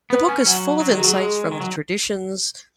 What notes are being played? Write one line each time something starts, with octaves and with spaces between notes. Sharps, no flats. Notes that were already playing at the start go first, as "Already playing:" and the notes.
B3 B4
C#4 G#5
F#3 F#5
F#3
G#4
D#3
F#4
F#3 G#4
G#3
D#3
F#3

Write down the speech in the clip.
The book is full of insights from the traditions